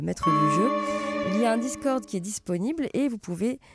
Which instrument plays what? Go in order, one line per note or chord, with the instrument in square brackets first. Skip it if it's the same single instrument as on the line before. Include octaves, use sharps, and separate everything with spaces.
[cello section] G#3 D4 D5 [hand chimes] D#4 C#6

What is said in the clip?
maître du jeu. Il y a un Discord qui est disponible et vous pouvez